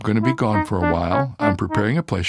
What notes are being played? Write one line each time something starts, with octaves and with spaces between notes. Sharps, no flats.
E4
D#4
D4
C#4
D4
D#4